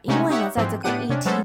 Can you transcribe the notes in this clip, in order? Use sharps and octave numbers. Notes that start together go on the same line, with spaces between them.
C3 G#3 A3 C#4 D#4 F#4
D#4 G4 C#5 E5 F#5
G#2 E3 F3 C4
A2 B3 D4 G4 F#5 D#7
C3 C#4 D4
F#3 G#3 B3 C#4 A4 C5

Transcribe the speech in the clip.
因为呢，在这个 E.T.